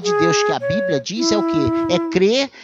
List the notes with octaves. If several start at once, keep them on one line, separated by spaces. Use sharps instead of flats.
G#4
C#5
E4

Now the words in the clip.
de Deus que a Bíblia diz é o quê? É crer